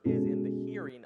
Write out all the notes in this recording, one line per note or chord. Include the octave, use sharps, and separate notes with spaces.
B2 G#3 C#4 F#4 A4